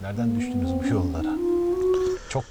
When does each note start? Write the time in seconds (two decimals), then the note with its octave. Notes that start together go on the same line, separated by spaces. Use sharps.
0.15 A#3
0.40 B3
0.64 C4
0.83 C#4
1.18 D#4
1.37 F4
1.73 F#4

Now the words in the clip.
nereden düştünüz bu yollara? Çok